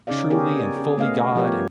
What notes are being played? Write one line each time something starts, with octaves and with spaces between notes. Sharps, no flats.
C#3 C#4 D#4 G#4 D5 F5
B3 G4 G#4 A#4 C#5
D5
C#4 G#4
A3 B3 D#5 F5
F3 B3 G4 A#4 C#5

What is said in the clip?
truly and fully God and